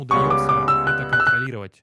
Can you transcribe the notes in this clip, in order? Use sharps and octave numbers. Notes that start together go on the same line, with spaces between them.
C#2 C#3 G3 B3 C#6
D6
D6
E6
F#6
F#6
E6
F#6